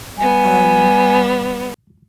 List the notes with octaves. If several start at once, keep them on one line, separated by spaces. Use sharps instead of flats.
G3 B3 G#5